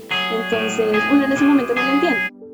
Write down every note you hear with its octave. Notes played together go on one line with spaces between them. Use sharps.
F#3 G#4
A2
F2 G#4
C3
F#3 G#4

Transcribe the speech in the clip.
Entonces, uno en ese momento no lo entiende.